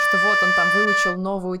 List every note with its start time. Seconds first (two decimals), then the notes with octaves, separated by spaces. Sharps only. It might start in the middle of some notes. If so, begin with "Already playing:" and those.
Already playing: D5
0.86 D5